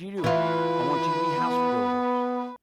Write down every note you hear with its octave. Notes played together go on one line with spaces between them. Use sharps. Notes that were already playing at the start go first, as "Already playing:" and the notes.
E3 F4 B4
B3